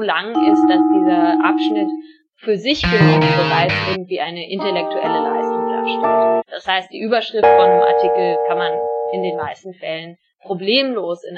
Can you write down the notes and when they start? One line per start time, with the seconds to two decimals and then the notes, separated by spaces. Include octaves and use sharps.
0.35 D#4 E4 F#5 G#5
2.84 F3
3.01 D#3
3.22 C#3
3.69 G2
4.59 D#4 G4
5.03 A#3 A4
6.02 A#2 E5 A5 D6
7.43 A#4 D5 F#5 G#5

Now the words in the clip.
lang ist, dass dieser Abschnitt für sich genommen bereits irgendwie eine intellektuelle Leistung darstellt. Das heißt, die Überschrift von einem Artikel kann man in den meisten Fällen problemlos in